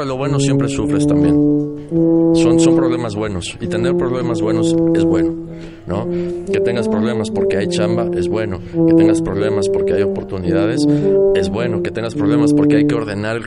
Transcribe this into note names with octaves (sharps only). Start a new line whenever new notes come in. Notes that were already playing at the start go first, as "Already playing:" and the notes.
C#3
D3
E3
F3
E3
F3
G3
A3
A3
G3
F3
E3
G3
E3
D3
G3
F3
D3